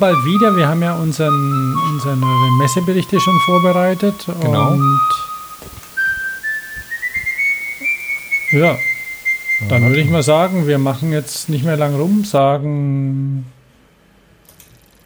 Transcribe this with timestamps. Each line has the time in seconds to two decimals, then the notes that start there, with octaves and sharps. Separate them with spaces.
0.11 D6
0.34 D#6
1.28 D#6
1.51 E6
1.75 C#6
2.22 C6
3.16 C#6
4.56 D6
4.80 D#6
5.97 G6
6.44 A6
6.91 A#6
7.02 B6
7.14 C7
7.26 C7
7.38 C#7
7.84 D7
8.08 C#7
8.31 C#7
8.48 C7
8.63 C7
8.78 C7
9.25 C7
9.48 C7
9.72 C7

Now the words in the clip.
bald wieder. Wir haben ja unseren, unsere Messeberichte schon vorbereitet. Genau. Und ja, dann würde ich mal sagen, wir machen jetzt nicht mehr lang rum, sagen